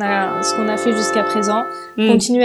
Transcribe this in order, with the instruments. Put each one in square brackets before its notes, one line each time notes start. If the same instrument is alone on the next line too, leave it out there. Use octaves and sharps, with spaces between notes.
[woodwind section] G2 F3 A4